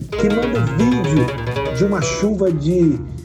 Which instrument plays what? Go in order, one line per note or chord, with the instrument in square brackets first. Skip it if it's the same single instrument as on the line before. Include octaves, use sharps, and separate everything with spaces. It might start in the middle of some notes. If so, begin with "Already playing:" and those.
[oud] G#3
A#3
D#3
C#3
A#2
A#2
B2
B2
C#3
B2
C#3
A#2
B2
C#3
D#3
E3